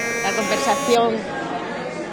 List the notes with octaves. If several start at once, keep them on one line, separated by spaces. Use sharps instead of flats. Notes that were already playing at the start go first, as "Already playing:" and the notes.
Already playing: A#3
C#4